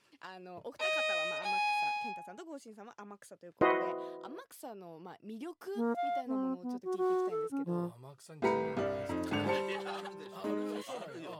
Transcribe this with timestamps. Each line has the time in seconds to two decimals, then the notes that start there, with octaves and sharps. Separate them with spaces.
0.79 D#5
1.44 G#5
3.61 E4 F#4 B4 C5 D#5
5.76 A#3
5.96 F5
6.27 C4
6.63 B3
6.84 F#4
6.97 F#4
7.31 A4
7.51 C#4
7.66 F3
8.42 C2 A2 G4 B4 A#5 C#7
8.77 C2 G2 D5
9.09 F2 D#4
9.31 G#1 D3 D4 C#7 F7
9.46 G3 C5 A5 C#7
10.44 G#3 D#4